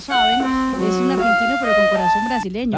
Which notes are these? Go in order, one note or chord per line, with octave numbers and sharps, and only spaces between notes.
F#5
C4
F#3
F5
D#5
A5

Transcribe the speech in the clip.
saben, es un argentino pero con corazón brasileño.